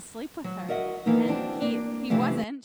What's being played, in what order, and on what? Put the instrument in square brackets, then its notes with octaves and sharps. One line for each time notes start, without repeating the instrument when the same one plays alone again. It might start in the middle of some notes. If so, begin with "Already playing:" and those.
[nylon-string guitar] F#3
F#4 A#4 D#5 E5 F#5
E3 F3 A#3 B3 D#4
C4 D4 F#4 A5
A#3 D4
G2 C3 E3 F3 G3 A3